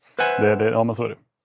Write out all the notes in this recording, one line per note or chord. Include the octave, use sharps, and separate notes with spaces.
B4 C5 E5 F#5 G#5